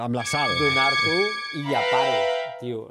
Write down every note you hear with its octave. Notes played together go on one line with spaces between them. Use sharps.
D6 G#6 C#7
B4 E5 F5 G5 A#5 B5